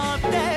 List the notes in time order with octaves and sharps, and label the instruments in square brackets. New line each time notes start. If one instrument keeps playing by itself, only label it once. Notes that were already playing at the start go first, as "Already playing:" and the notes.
[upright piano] A#2 F#3 A3 G#5